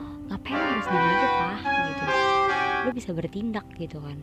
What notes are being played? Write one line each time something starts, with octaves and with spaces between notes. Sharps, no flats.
G#3 C4 G4 C#5 D5 F5
F#4 B4 G5
C#4 G#5
G4 C5
C#4 F#4 G4 G5 G#5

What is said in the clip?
Ngapain lo harus diem aja Fah? Gitu. Lo bisa bertindak gitu kan.